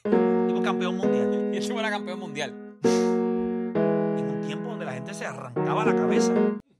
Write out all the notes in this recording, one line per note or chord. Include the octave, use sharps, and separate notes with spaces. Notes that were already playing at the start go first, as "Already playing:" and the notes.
G#3
F#3 A#3
G#3 B3
F#3 A#3
E3 G#3
D#3 F#3
F#3 A#3
G#3
F#3 A#3
G#3